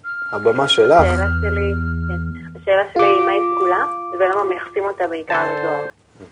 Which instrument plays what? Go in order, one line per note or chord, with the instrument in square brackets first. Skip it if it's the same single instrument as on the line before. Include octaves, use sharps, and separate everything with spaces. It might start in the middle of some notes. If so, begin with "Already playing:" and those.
[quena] F6
[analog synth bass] E2
[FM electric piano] F4 D6
[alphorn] D3 [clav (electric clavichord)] A4 G#5 A5 [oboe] C5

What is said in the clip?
הבמה שלך. השאלה שלי, כן, השאלה שלי היא מהי סגולה, ולמה מייחסים אותה בעיקר לזוהר.